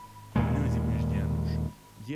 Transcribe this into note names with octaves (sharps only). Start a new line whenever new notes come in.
D#2 A#2 G#3